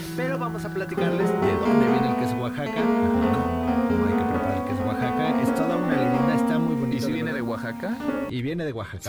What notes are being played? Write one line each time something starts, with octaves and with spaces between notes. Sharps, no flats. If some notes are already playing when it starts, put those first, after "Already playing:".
Already playing: E3 F#3
F3 G3
F#3 G#3
G3 A3
G#3 A#3
A#3
A3 B3
A3
G#3 A#3
C4
A3 B3
B3
A#3 C4
G#3 A#3
A3 B3
D4
B3 C#4
C4
A3 B3
A3 B3
A#3 C4
B3 C#4
D4
C4 D4
B3 C#4
A#3 C4
D4
C#4